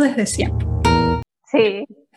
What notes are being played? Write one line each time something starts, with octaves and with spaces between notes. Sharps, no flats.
A#1 D#2 A2
E2 A#4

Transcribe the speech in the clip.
desde siempre. Sí,